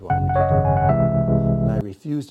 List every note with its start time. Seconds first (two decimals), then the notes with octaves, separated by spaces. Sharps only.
0.10 G#1 F#2 C#3 F#5
0.29 F#5
0.36 C#5
0.40 D#5
0.49 G#1 F#2 C#3
0.65 G#5
0.77 F#5
0.89 C2 C3 E3 G#3 E5
1.27 C2 C3 E3 G#3